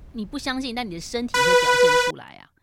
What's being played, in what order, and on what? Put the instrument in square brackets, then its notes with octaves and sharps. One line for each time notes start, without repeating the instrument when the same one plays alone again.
[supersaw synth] B4